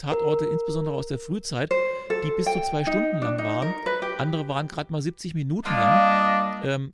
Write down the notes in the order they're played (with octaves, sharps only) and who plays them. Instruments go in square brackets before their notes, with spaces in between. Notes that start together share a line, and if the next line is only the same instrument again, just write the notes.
[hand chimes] A#4
[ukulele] C5
A4
G5
D#4
D4
D#4
A#4
B4
G4
[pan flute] G3 [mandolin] A#3 F4 F5 [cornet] D4 [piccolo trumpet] D#5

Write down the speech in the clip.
Tatorte, insbesondere aus der Frühzeit, die bis zu zwei Stunden lang waren. Andere waren gerade mal 70 Minuten lang. Ähm,